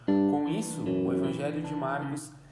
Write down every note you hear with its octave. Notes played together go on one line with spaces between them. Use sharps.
G2 D4
E3
F#2 E3
E3
D4
C#3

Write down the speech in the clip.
Com isso, o Evangelho de Marcos